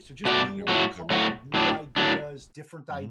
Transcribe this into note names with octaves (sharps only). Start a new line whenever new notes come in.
B2 A3 F#4 D5
A2 F#3 A3 F#4
A2 F#3 A3 F#4
A2 F#3 D4
A2 F#3 D4